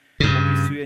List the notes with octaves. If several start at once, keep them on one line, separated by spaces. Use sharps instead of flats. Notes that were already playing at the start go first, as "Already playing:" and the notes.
G2 C#3